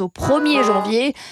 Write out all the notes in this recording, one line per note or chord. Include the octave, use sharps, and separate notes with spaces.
D#4 E4 F#4
B4
G3 G#3 G#4